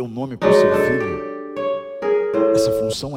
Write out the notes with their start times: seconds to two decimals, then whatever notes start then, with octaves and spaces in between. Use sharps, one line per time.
0.42 F#3 G#3 D4 D#4
0.71 D4 A4
1.00 G4
1.56 C#5
2.02 G#4 A#4
2.34 A2 C5